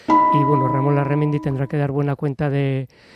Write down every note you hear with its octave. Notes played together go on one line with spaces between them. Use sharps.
D#4 B5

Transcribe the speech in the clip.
y bueno, Ramón Larremendi tendrá que dar buena cuenta de,